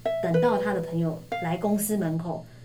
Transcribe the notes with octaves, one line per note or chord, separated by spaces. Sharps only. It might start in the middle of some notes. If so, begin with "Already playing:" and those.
E5
B4
F5